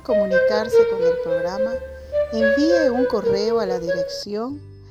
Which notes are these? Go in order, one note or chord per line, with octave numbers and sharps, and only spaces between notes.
D#5
C5
B4
A#4
B4
C5
C5
D5
C#5
C5
B4
A#4
A#4
B4
C#5